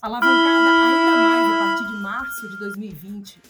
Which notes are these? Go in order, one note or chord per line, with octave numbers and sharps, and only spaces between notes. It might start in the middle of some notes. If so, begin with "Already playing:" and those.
E4 B5 F6